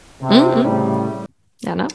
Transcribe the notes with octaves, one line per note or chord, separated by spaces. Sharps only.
C3
A2 C#3 G3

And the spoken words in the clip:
Mm, mm. Gärna.